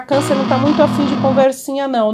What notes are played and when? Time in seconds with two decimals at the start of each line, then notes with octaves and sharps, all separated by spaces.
0.13 A#2 D#4 F#4
0.30 F#3 G#3
0.48 A#2 A#3
0.65 F#3 G#3 B3
0.82 A#2
1.00 F#3
1.17 A#2